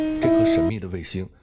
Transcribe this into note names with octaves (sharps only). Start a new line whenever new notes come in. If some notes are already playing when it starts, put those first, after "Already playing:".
Already playing: D#4
E4